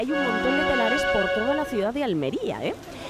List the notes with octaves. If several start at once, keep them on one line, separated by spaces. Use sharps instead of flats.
F#3 C#4 E4 C#5 F#5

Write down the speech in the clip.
hay un montón de telares por toda la ciudad de Almería, ¿eh?